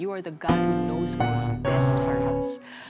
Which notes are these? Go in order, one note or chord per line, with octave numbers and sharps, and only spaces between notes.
D1 F3 B3 D4
A#2 F#5
C3 C#4 B4 C#5